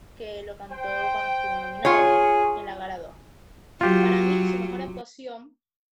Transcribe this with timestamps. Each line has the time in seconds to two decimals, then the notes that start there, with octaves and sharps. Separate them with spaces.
0.72 C5 G5
1.85 F4 G#4 C#5
3.81 F#3 F4 G4